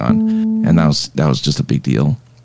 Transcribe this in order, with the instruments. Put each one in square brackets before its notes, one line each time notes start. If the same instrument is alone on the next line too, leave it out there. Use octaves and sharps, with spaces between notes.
[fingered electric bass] A3